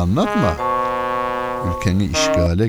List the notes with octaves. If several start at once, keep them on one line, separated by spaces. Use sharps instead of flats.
G#3
B2 C5 A5 C#6
D#3 C#4 D#5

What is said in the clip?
anlatma. Ülkeni işgale